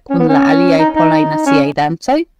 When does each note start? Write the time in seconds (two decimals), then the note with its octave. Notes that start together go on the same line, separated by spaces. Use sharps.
0.09 C#4
0.19 B3
0.29 C#4
0.78 D#4
0.96 D#4
1.46 C#4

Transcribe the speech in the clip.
kun la aliaj polaj nasiai dancoj